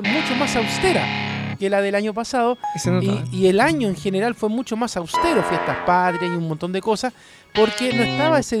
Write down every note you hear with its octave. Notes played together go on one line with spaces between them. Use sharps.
G#2 C#3
G#5
B2
D3
A#1 F2 A#4 E5 F5 B5
A#4
G#3
C3 F#4